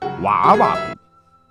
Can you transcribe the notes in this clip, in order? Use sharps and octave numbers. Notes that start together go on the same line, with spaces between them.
C#3 F#3 F#4
C#3 F#3 F#4
G#4
E5
E5